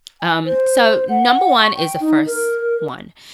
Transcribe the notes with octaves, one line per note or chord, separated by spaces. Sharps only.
G#5
C5
F#5
C#6
G5
D#4
A#4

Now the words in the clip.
Um, so number one is the first one,